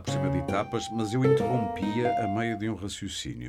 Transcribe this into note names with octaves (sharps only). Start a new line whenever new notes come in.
C#3
G5
A4
A#3
D#4
F5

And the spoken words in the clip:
por cima de etapas, mas eu interrompia a meio de um raciocínio.